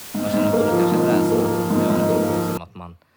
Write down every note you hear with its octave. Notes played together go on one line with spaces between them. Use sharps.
G#2
G#2
A#3
F3
G#2
G#2
A#3
F3
G#2
G#2
A#3
F3